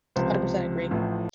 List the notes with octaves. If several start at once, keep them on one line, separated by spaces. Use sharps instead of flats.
C#2 C3 F3 C5
A1 A2 F3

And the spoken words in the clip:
100% agree